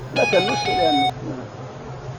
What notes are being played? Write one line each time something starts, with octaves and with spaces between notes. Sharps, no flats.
G#5
F#5
G#5
F#5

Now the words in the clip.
لك النصف ولي النصف